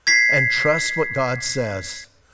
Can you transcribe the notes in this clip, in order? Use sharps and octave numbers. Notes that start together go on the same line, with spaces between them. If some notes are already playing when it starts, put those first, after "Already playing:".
G#6 B6 C7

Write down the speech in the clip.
and trust what God says.